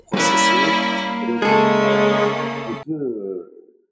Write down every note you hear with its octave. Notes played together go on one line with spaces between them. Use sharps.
G3 A#3 C#4 E4 B4 D5
C#3 G#3 A3 G#4 A4